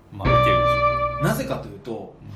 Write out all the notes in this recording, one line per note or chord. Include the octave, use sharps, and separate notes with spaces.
B1 D5